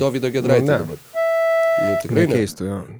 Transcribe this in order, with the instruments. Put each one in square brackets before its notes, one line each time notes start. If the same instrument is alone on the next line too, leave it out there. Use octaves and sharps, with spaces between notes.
[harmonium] E5